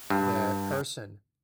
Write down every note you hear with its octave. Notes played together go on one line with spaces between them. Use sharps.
G2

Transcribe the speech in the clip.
the person